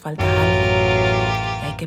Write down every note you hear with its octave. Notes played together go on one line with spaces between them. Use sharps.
A1 F#2 F#3 F4 G4 A#4